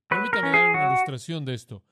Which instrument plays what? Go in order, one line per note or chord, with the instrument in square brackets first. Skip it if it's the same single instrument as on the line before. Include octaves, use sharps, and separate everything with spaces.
[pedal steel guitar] F#3 B4
A#4
C#4
G#4
F#3 F#4